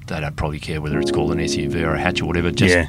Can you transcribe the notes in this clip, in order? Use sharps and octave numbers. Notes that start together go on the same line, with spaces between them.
G#3 B3 C#4 F4